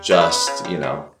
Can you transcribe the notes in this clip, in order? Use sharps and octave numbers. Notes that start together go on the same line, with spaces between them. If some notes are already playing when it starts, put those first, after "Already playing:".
Already playing: G3
C#4 C#5
B4
B3
C#3
G3
C#3